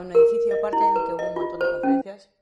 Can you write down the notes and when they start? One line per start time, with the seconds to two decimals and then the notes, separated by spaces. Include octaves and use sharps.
0.15 A#4
0.51 D#5
0.73 E4
0.96 B4
1.19 D#5
1.36 F4
1.61 C5
1.83 C#4